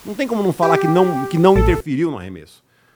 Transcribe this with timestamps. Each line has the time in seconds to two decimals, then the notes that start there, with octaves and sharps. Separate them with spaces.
0.62 G4
1.56 A1 A4